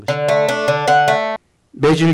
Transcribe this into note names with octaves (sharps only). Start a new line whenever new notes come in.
D3
A3
D4
D3
D3 F#5
A3